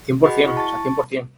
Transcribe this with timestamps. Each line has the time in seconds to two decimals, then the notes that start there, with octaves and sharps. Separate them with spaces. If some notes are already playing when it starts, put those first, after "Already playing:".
0.24 F#4 G#4 D#5 F#5 B5
0.45 E4 C#6
0.57 A5 C#6 A6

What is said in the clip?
100%, o sea, 100%.